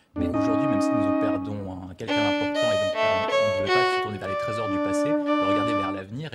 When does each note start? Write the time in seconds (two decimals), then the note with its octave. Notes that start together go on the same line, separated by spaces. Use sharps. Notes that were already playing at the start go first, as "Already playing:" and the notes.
0.16 F2 D4
0.34 C#4 D#4 D#5
2.08 D4
2.55 D#5
2.95 A3
3.30 C#5
3.67 F#4
4.25 D5
4.66 D4
5.26 D5